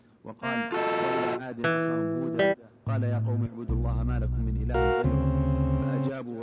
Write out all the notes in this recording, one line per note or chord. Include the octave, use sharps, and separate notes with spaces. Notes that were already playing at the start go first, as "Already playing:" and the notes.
A#3
F4 F#4 A4 D#5
E3
G3
A2
B1
F#4 A#4 F5
D2 C#3 C4